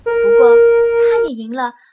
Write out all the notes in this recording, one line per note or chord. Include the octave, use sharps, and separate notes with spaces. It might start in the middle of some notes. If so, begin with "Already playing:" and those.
A#4